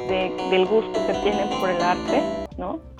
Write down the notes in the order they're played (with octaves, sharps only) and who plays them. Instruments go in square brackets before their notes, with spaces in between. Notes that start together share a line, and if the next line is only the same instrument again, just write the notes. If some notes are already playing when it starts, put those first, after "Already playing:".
Already playing: [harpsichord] B2
B1
F#3
B1
G2 E4
B3
A1
B3
D3 C4
A1 D4
G2 E4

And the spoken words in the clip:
del gusto que tienen por el arte, ¿no?